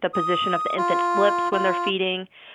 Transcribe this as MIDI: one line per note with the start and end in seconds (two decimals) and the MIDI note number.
0.14 0.74 87
0.78 1.49 65
1.52 1.89 65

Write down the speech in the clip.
the position of the infant's lips when they're feeding.